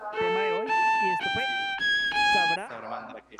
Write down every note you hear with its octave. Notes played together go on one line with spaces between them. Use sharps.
A4
A5
G5
G#6
G#5